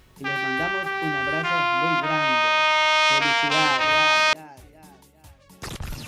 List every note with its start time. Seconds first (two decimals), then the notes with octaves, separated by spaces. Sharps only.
0.25 G4
0.85 G4
1.43 F4
2.02 D#4
3.20 A#3
3.50 C4
3.79 D#4